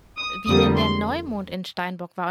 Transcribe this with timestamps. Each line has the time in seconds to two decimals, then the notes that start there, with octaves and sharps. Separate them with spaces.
0.16 D#6
0.47 F2 D3 G3 A#3 D#6
0.77 C6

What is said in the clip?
wie denn der Neumond in Steinbock war.